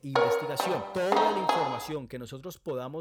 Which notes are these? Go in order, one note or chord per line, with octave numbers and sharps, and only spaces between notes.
A#4 C#5
G3
D3 D#4
G#4